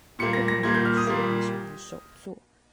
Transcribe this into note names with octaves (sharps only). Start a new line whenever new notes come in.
A#2 G3 A#3 C#7
A#6
A#6
A#2 G3 A#3 G#6
G6
F6
D#6
A#2 G3 A#3